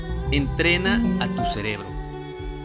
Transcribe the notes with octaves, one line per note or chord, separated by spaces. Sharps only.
A#1
C2
A#3
F#3
F5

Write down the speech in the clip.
Entrena a tu cerebro.